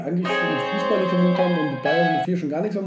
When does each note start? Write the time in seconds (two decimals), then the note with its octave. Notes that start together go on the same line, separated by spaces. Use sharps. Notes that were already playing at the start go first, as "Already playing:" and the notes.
0.25 C4 D#4 G#4 C#5
0.68 C5
1.35 G#5 B5
1.85 E5 F#5 G#5